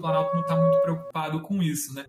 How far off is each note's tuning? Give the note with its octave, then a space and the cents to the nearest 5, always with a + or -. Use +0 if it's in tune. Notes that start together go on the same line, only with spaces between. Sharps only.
C#5 +10